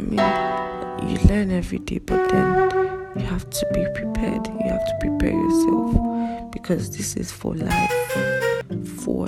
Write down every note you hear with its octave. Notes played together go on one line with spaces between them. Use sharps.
F#3 B3 G4 E5
F#4
D5
A3
E5
D4
E4
A#3
A#3
G#5
B4
C5
A#4